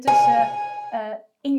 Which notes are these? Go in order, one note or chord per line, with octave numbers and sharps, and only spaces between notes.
G#5